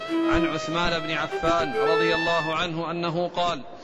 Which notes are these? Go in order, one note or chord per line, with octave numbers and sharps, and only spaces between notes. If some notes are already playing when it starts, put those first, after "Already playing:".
Already playing: E5
E4
D#5
E5
G4 G5
E4
G4
A4
A5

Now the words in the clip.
عن عثمان بن عفان رضي الله عنه أنه قال